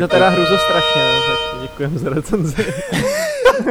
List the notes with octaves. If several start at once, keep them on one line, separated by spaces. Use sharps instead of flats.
A#4 D#5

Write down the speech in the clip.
to teda hruzo strašně, no, tak děkujeme za recenzi.